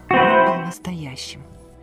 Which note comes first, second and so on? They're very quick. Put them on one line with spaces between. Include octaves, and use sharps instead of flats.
F#4 C4 B4 E4 C5